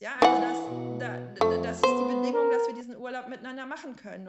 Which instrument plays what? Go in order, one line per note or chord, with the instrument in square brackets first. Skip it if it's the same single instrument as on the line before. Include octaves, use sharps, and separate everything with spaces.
[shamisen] E3 F#5
[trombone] B2
[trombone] F2 [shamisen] A3
[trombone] B3 [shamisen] C5
[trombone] A#4